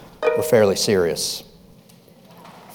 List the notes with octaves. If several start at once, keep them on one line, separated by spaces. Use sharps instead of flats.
A#4 B4 D#5